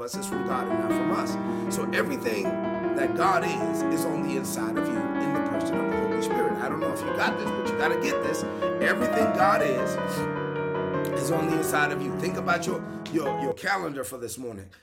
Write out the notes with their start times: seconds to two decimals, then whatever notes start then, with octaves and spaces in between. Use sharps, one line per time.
0.13 G3
0.32 A#2 F#4
0.51 G3 F#4
0.70 A#2 E4
0.89 G3 D#4
1.09 A#2
1.29 G3
1.48 A#2
1.67 G3
1.86 A#2
2.06 G3
2.25 A#2
2.44 G3 E4
2.64 A#2 E4
2.74 E4
2.83 G3 F4
3.03 A#2 F4
3.21 E3 F#4
3.41 G3 G#4
3.60 A2 E4
3.80 A2 C#4
3.98 E3
4.18 G3
4.38 A2
4.56 A2
4.77 E3 D4
4.95 G3 C#4
5.15 A2 C#4
5.34 A2 D4
5.53 E3 E4
5.72 G3 A#4
5.91 A2 A4
6.11 A2 A4
6.31 F3 G#4
6.50 G#3
6.70 G#2
6.81 C#5
6.88 G#2
7.02 B4
7.08 F3 C5
7.27 G#3 B4
7.46 G#2 B4
7.65 G#2 A#4
7.79 A#4
7.84 F3 B4
8.04 G#3
8.12 C#5
8.23 G#2 C5
8.42 G#2
8.62 F3 C#5
8.81 G#3 D5
9.00 G#2 D#5
9.13 F5
9.20 G#2 E5
9.39 D3 D#5
9.59 F#3 D5
9.77 F#2 C5
9.97 F#2 B4
10.17 D3 A#4
10.35 F#3 B4
10.55 F#2 A#4
10.74 F#2 B4
10.94 D3 C5
11.12 F#3 C#5
11.32 F#2 G4
11.51 F#2 F#4
11.71 D3
11.91 F#3
12.10 F#2
12.29 F#2
12.49 E3
12.68 G#3
12.86 A2
13.06 A2
13.26 E3 G#4